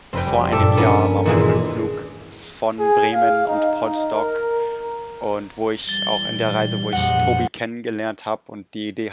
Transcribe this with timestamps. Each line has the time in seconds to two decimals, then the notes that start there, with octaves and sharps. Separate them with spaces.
0.13 F1 C4 B4 G5 B6
0.26 G3
0.52 G2 A#2 A4 E5 D6
0.77 A#3 B3 C#4 A4
1.25 E1 A#2 D#3 E3 G#3
2.80 G#4
3.13 F5
3.47 D#4
3.82 D#4
4.13 A#4
5.88 A#2 E3 G3 A6 G7
6.93 A#1 F2 F#5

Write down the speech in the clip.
vor einem Jahr war mein Rückflug von Bremen und Podstock und wo ich auch in der Reise, wo ich Tobi kennengelernt habe und die Idee